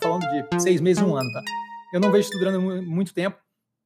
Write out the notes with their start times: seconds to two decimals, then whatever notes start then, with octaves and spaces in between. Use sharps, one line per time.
0.02 A4
0.21 F5
0.52 F3
0.97 G#3
1.21 D#7
1.47 A#5
2.03 B4
2.32 A6